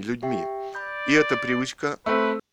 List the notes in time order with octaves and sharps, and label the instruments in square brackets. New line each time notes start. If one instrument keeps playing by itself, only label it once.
[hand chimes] G4 E5 G5
[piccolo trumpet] D5 [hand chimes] B5 G6
[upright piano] A3 C4 [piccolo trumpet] B4 [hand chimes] E6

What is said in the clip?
людьми. И эта привычка